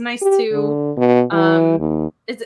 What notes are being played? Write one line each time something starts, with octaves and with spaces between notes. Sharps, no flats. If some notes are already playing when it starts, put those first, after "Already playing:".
G4
D3
B2
E3
D#2